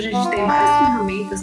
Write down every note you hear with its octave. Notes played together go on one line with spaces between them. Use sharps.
B3
F4
G#3
D4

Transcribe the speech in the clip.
gente tem várias ferramentas